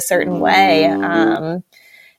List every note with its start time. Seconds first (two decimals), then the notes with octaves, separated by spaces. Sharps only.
0.13 G2
0.30 G2
0.46 G2
1.13 A2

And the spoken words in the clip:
certain way. Um,